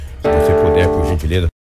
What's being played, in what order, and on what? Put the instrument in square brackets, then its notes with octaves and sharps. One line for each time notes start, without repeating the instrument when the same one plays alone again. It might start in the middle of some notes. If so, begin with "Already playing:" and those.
[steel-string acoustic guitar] D3 A3 G4